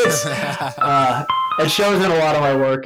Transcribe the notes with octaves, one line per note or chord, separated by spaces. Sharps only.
D5
E6
C6
D#6
G#5
C#5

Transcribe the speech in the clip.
uh, it shows in a lot of my work.